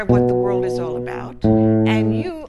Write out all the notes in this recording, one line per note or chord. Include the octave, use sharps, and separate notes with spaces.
B2
A2